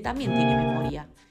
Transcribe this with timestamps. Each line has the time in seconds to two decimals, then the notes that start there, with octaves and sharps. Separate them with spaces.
0.22 C3 A#3 G#5